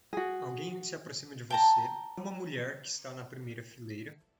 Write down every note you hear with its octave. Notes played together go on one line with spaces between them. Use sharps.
F#4 G#4
G5 A5 A#5